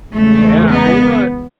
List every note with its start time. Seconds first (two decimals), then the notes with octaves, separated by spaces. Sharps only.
0.13 E2 C#3 G#3 A3
0.68 B3